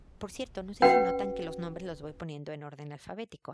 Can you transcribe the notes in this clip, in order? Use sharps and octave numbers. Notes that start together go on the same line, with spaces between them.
C#4 F#4 B4 F#5 G5